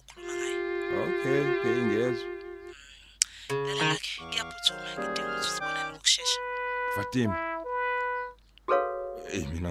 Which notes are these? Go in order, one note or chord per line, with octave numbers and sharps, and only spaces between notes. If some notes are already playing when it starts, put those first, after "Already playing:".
F4 G4
C#3
D#3
E2 F5 C#6 D6
D#3 F#3 C5
G3 A#3 C#4 G#4
F6
D#3 C#4 D5 G5 D6
B4
E4
B4
F#4 G#4 A4 B4 C#5 F5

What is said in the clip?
ukhuluma ngaye. okay okay ngiyezwa Lalela ke, kuyaphuthuma ngidinga ukuthi sibonane ngokusheshsha. Fatima Eh mina